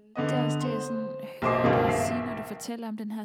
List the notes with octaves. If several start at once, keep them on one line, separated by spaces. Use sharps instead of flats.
D3 B3 D#5
C5 C6
A#1 B2 C5 D#5 D6 C7
C#2 G2 B2 D#3 A#3
A#1 E5 C7